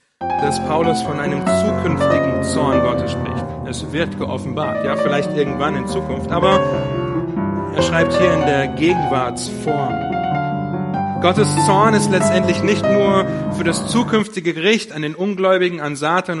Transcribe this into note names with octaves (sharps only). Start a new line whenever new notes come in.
F2 G5
G#5
F1 G5
C3
A2 F#5
A1
F#3
F#2 E5
F#1
C#3
D5
F2 D#5
F1
C3
E2 D5
F#1
B2
D#2
E1
D#3
G2
G1
D#3
A2 D#5
D5
A1 C#5
D5
F#3
D#3
D#2
G3
D#2
F1
D3
C5
C3 C#5
C2
F3
E3
G2
G3
E2 C5
E1 C#5
D5
C#3 C#5
C3 F#5
D2
F3
G#5
G5
B2 F#5
B1
G#3
C#3 F5
F#5
E2 F5
F#5
F#3 F5
F#5
D3 F5
G2
F#3
G2 G5
G1
D3
E3 A5
G#2
G#3
G2 E5
G#1
E3
C3 D#5
C#2
D#3
G2
A1
D3